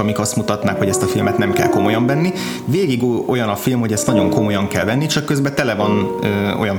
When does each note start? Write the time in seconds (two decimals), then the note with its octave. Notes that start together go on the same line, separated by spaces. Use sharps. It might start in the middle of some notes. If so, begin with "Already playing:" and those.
Already playing: B4 D#5
0.62 D3 F#3 D5
0.91 F#4
1.20 F4
1.49 F#4
1.56 F4
1.63 D#4
1.70 F4
2.35 B2 F#3
3.96 D4
4.07 D3 G#3 D#4
5.80 B2 F#3 A#4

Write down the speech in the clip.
amik azt mutatnák, hogy ezt a filmet nem kell komolyan venni. Végig olyan a film, hogy ezt nagyon komolyan kell venni, csak közben tele van ö, olyan